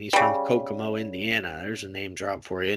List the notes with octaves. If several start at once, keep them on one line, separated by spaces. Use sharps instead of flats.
C#3 G3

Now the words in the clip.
He's from Kokomo, Indiana. There's a name drop for you.